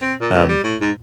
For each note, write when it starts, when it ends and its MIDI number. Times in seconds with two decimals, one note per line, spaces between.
0.02 0.14 60
0.21 0.29 46
0.33 0.48 37
0.49 0.62 55
0.64 0.76 45
0.81 0.90 44